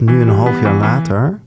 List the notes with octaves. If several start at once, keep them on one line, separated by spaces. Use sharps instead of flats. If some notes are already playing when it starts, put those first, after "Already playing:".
E3
G3
B3
E3
E3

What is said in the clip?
nu een half jaar later,